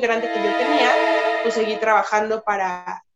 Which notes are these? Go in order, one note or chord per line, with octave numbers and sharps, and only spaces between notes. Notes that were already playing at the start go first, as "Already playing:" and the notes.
E4 A4 D#5 F5